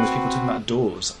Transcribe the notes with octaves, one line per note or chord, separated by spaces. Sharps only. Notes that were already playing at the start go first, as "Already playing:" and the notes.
Already playing: C4 F#4 B4